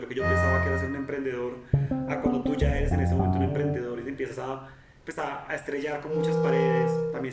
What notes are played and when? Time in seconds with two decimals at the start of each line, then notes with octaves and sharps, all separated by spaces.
0.20 F2 D#5
1.73 C#3
1.91 C4
2.26 B3
2.45 C4
2.61 C#2
2.74 D#1
2.91 F2
3.19 F#2
3.47 D3
6.09 E3 A#4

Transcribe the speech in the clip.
lo que yo pensaba que era ser un emprendedor, a cuando tú ya eres en ese momento un emprendedor y te empiezas a, empezar a estrellar con muchas paredes, también